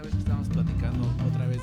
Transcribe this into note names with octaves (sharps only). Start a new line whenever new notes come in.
G1 G2
F#2 A2
E3
F#1 B1
A#1 B2
A#2 D#3